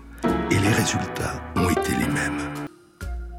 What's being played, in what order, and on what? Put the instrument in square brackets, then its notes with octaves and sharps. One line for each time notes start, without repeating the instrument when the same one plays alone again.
[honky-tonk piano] C#3 F3 F#3 A3 A#3 E4
A1 B3 F#4 D#7
F5 C#6 D6
G4
D2 D3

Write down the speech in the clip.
Et les résultats ont été les mêmes.